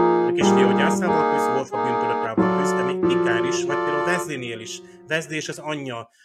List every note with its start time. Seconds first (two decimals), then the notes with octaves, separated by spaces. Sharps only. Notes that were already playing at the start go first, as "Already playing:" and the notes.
Already playing: F3 A#3 D#4 G#4
0.41 G3 A#3 D#4 G#4
1.06 A#3 D#4 G#4
1.72 A#3 D#4 G#4
2.37 F#3 F4 A4 D5
3.03 F3 F4 A4 D5
3.69 F4 A4 D5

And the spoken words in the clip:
Tehát a kisfiú a gyászával küzd, Wolf a bűntudatával küzd, de még Pikár is, vagy például Wesley-nél is. Wesley és az anyja